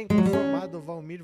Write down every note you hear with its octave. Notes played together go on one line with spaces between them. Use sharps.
G#3
F#3
G3
C#4